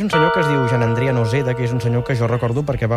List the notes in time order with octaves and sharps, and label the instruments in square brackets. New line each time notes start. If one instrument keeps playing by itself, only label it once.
[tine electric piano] A#4 E5 D6 F#6